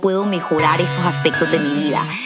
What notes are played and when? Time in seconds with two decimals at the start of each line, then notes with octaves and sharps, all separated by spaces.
0.20 E4 D5 F#5
0.59 C#3 B4 C7
1.34 D#3 G6 G#6